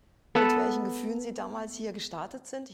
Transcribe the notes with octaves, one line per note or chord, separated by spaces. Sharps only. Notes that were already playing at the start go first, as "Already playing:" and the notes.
B3 A4 B4 F#5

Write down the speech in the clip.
mit welchen Gefühlen Sie damals hier gestartet sind?